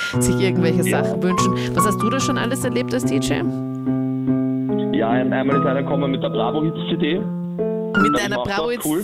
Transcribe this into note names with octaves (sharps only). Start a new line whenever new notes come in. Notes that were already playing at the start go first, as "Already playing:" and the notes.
Already playing: F6
B2
F#3
A3
C6
B2 C#6
F#3 C#6
D6
B2 D6
B2
C3
C3
C3
C3
G#3
C3
E3 D#6
E3
A3
F3
F3
A3
F6
D3 E6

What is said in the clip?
sich irgendwelche ja. Sachen wünschen. Was hast du da schon alles erlebt als DJ? Ja, einmal ist einer gekommen mit der Bravo Hits CD. Mit einer Bravo Hits cool.